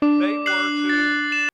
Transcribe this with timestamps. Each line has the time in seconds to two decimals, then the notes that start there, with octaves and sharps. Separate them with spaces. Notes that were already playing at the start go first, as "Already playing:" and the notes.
0.02 D4 D6
0.46 F#6 C7 F#7
0.89 A6
1.32 E7